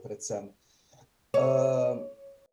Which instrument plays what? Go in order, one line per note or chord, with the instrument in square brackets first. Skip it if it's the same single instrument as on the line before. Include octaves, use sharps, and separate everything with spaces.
[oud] C#5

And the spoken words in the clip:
predvsem. Uh,